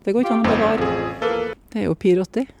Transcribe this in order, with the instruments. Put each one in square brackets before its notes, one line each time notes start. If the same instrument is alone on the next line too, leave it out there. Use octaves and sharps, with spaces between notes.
[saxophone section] F4 G4
[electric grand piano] G1 F2 C4 [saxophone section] G3 B3 D#4
[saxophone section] D3
[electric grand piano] A1 G#4 [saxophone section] F2
[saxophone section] E2 F3 A#3 [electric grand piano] A4 B4